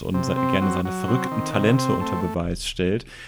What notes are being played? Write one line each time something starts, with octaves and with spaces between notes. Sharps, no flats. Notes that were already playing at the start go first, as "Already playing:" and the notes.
C3
C4
F#3
F#3
C4
D#3
C3
C4
A3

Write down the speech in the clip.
und se gerne seine verrückten Talente unter Beweis stellt.